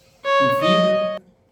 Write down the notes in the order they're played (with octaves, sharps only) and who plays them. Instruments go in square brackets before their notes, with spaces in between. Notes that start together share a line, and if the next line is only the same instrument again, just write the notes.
[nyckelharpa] C#5
D#5